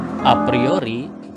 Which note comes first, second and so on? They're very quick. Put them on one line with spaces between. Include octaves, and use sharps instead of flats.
G#4 G#3 D4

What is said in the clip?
a priori,